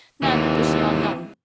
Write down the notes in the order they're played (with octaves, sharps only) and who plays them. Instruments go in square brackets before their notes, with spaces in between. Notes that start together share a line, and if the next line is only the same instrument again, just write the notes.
[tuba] D#2 [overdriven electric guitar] C3 E3